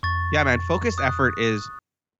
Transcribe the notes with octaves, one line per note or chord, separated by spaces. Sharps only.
F2 C#6 A6
D#6 F#6